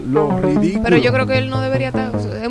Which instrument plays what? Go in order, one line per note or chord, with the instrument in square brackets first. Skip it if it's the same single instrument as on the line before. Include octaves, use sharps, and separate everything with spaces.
[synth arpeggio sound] G#3
F#3
F#3
G#3
A3
B2
A2
G#2
A2
A2
B2
A2
G#2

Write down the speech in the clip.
lo ridículo. Pero yo creo que él no debería estar, es